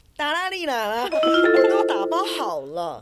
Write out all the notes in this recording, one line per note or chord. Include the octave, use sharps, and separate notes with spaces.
D#5
E4
F4
A4
C5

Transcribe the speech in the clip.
打哪里了？我都打包好了。